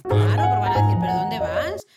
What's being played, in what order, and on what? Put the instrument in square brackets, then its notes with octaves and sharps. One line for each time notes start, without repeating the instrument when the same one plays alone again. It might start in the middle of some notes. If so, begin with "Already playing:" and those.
[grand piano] F#4
[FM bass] G#2 [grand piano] G#4
[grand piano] G#5
F#5
A#5
[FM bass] G#2 [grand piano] G#5
[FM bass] F3
[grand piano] G#5
F#5
[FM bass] D#3
[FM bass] F2 [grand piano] D#5
[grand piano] C#5
D#5